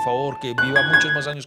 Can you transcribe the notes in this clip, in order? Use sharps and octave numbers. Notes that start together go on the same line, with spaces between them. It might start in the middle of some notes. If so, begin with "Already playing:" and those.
Already playing: A5
F#6
G#6
G#6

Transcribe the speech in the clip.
favor, que viva muchos más años